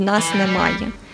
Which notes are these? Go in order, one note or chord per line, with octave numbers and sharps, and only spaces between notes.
E3
G3
G3
G3